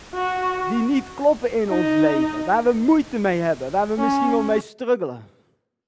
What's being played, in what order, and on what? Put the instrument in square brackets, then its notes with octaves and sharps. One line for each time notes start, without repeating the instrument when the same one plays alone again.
[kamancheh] F#4
D#4
C#4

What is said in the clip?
die niet kloppen in ons leven, waar we moeite mee hebben, waar we misschien wel mee struggelen.